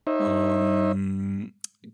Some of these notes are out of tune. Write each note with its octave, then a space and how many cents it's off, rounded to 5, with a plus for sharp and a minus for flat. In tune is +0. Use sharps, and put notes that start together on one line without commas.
D#4 +0 C#5 -45 E5 +0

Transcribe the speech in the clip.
ähm,